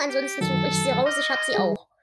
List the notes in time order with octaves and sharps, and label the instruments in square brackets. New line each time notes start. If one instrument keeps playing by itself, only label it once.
[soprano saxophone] G4
[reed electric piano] F#2 D#3 F#3 [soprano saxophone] A4
[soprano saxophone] D#5 [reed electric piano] D6 F6
[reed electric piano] G3 G#4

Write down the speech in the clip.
Ansonsten suche ich sie raus. Ich habe sie auch.